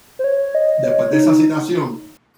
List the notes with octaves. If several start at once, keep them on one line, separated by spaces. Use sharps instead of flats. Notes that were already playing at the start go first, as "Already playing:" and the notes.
C5
C#5
D#5
C#5
D#4